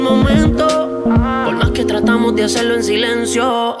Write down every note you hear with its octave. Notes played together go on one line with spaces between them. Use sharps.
A3
A3
A#3
C4
A#3
A3
A#3
A3